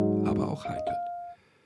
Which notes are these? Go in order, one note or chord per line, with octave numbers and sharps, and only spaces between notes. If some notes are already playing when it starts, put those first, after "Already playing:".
Already playing: G#2 F#3 D#5
F5
D#5
F5